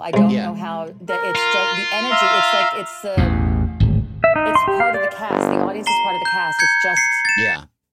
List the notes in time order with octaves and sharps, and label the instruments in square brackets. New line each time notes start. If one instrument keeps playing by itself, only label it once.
[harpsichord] C3 G#3
[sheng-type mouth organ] A#4
[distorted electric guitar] F4
[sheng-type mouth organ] E5 F5 A#5
[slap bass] A1 E2 B2
D1 G#1
[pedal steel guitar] E5
D#4
C6
G4
F5
D5
[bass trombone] G1
[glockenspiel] A#5 C7 G7
G6
G6 G#6 C#7
C7 C#7
A6 E7